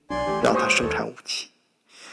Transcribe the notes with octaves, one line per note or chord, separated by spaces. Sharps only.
B1 F#3 D4 D5 G#5 C6
E3 A3 G4
E1 A#3 B4 B5
G#3 F#4 C5 C#5 C#6 D#6
D#2 D#3 A4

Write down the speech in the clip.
让他生产武器。